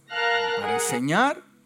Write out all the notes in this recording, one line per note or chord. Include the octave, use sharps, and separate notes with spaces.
A#4 F5 A5 F6 F#6 A#6
G#4 A#4 F#5